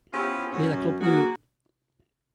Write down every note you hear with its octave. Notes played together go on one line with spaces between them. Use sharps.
B3 C#4 E4 F4 G4 C5
F#2 C#4
A#3 F#4 G#4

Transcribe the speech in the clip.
dat klopt nu.